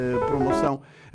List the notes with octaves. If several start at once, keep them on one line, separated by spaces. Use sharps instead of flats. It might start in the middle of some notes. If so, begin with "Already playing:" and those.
B4
A4
G#4
F#4
G#3 C#4 E4